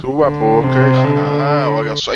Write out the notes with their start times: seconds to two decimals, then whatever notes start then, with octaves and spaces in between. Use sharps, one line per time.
0.23 D3
0.63 C3
1.04 D3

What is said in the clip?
Sua boca está. Ah, olha só.